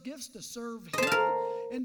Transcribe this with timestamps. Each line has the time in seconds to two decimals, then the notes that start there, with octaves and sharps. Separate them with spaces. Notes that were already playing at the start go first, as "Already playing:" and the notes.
0.93 D#5
0.98 C5
1.02 A5
1.07 F5
1.12 A#4